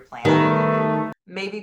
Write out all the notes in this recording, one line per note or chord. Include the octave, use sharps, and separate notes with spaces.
D#3 G3 A3 B3 B4